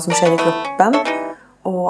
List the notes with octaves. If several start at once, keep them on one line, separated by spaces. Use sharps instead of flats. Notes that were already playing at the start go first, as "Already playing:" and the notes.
A#4 D5 A5
B3 C#4 E4
A3 B3 E4
C#4
A4 C#5 E5
E3 G3 D#4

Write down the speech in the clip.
som skjer i kroppen. Og